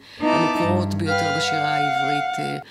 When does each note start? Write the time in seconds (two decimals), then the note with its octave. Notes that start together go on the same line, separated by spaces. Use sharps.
0.21 B3 D#4 E4 A5 D6
0.64 G2
1.07 B4 F5 G5 F6
1.44 F5 F#5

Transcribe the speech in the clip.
המוכרות ביותר בשירה העברית,